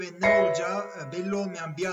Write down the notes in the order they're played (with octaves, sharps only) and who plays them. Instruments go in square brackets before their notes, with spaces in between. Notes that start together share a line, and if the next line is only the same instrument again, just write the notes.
[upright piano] B4 C#5 E5 A#6 C7 C#7